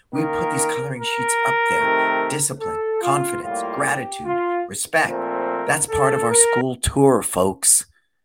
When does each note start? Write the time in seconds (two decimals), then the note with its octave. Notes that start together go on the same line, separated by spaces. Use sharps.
0.14 D#3 A#3 A#4
0.97 A#4
1.78 C3 D#3 A3
2.61 A4
3.02 F4
3.43 A2 G3 A#3 F4
3.84 G4
4.25 F4
5.07 A#2 F3 A3 C4 A#4
5.90 A4
6.30 A#4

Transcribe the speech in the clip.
We put these coloring sheets up there discipline, confidence, gratitude, respect. That's part of our school tour, folks.